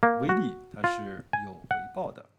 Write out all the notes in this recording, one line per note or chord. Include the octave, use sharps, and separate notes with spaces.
A#3
F#4
F4
G#5
F#5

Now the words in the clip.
威力，它是有回报的。